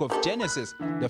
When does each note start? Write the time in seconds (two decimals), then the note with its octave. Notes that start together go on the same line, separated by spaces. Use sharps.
0.10 A#3 G4 A4
0.40 B5 F#6
0.79 D3 E3 E5